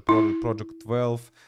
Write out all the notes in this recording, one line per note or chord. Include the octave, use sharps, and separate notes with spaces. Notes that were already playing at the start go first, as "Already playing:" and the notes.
E4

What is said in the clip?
Pro- Project 12,